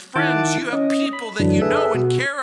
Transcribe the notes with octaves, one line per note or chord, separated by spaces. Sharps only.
D#3 E4 F#5 A5 D6
C#4 D#5
B5
F#2 D3 E3 F#3 D4
G#4 A4 B4 E5
B2 F#4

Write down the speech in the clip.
friends. You have people that you know and care